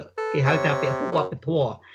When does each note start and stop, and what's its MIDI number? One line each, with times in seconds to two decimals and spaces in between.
0.18 0.35 69
0.18 0.41 71
0.45 1.10 48
0.45 1.02 73
1.12 1.26 42
1.12 1.23 61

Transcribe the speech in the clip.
គេហៅថាពហុវប្បធម៌